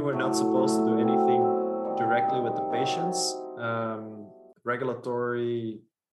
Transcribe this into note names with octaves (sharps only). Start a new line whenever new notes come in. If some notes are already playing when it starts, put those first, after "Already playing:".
Already playing: E4
A2 F#3 A3
A2 F#3 A3
B2 F#3 C4 E4
B2 F#3 C4 E4
D#3 G3 C4 D#4
D#3 G3 C4 D#4
C3 D#3 F#3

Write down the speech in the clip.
were not supposed to do anything directly with the patients. Um, regulatory,